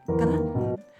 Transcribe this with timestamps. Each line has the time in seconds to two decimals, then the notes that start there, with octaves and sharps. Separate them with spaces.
0.08 E2 A#4
0.24 D#3
0.38 A#3
0.55 B2